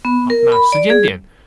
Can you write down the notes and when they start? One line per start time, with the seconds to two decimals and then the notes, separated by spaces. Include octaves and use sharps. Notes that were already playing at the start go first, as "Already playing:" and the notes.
0.05 B3
0.30 A#4
0.52 B5
0.72 D5
0.90 G#4